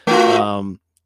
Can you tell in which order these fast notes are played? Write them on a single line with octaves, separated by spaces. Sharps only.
A3 F4 F#4